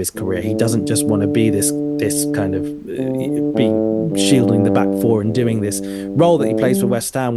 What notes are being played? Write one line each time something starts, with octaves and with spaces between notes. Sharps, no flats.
A2
A2
D3
C3
D3
A2
G2
E2
G2
A2
G3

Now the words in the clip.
his career. He doesn't just want to be this this kind of uh, being shielding the back four and doing this role that he plays for West Ham.